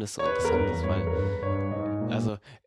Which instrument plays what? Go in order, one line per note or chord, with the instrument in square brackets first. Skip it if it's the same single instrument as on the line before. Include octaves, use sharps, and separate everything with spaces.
[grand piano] C#5
B4
[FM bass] E2 [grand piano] A#4
[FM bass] G2 [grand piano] B4
[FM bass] E2
[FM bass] G2 [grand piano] C#5
[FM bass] E2
[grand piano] A#4
[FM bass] G2 [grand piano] B4
[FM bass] G2 [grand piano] C#5
[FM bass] G#2 [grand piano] D#5
[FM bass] A#2